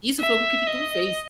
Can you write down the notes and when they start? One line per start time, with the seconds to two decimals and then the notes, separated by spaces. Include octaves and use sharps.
0.20 E5
0.67 D#5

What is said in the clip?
Isso foi o que o Kiptum fez.